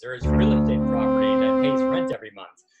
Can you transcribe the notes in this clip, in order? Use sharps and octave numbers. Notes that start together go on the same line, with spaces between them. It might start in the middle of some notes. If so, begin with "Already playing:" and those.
D2
C4